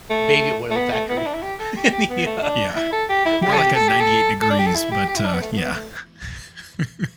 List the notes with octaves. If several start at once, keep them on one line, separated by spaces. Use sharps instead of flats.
A3
A3
B3
A3
B3
E4
D4
E4
G4
A4
G4
G4
B3
A3
D4
E4
A4
G4
E4
G4
A4
G4
A4
G4
A4
A4
D4
G4
A4
E4
G4
G4
E4
D4
B3
A3
A3
B3
A3